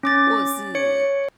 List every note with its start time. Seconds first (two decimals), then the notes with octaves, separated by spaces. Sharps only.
0.03 C#4 D6 A6
0.75 C#5 C#7